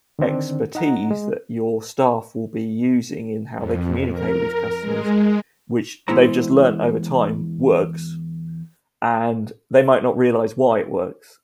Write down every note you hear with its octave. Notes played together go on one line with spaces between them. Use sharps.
D3 D#3 C4 D4
D#4 F#5 A#5
G#3
F2
A#4
G#3
E2 G#3 B3 E4 C5 A#5